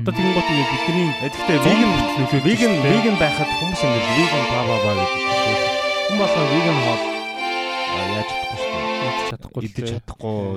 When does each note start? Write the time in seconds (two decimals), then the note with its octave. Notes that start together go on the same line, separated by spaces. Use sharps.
0.13 A#3 E4 A4 A5
0.44 A#5
0.75 A5
1.04 A5
1.35 A#3 D4 F4 A5
1.65 A5
2.25 F5
2.55 A3 D4 G4 E5
2.85 F5
3.15 G5
3.46 A5
3.76 A#3 F4 A4 D5
4.06 E5
4.35 D5
4.67 C5
4.96 C4 G4
5.26 D5
5.56 D5
6.17 A3 E4 G4
6.46 D5
6.78 E5
7.07 G5
7.37 C4 F4 A4 G5
7.67 G5
7.97 A5
8.28 G5
8.58 A3 C4 F4 A4 C5
8.88 C5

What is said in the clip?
Одоо тэгэн гот ингээд бидний веган штэ, тэ. веган байхад хүмүүс ингээл веган бла бла бла гэдэг. Тэгэхдээ хүн болгон веган хоол яаж чадахгүй шүү дээ. идэж чадахгүй Идэж чадахгүй.